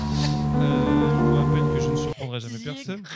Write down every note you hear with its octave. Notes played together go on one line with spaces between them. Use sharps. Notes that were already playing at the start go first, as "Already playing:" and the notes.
Already playing: D2
D3
D2
D3 B3
D2 B3
D4
D3 A#3
D#2 F4
D3
A#4
D#2
D3